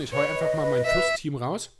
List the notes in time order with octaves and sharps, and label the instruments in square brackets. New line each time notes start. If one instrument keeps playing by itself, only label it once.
[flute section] B4 [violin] C#5
[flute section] D#5
B4
[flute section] B4 [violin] E5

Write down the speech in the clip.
Ich hau einfach mal mein First-Team raus.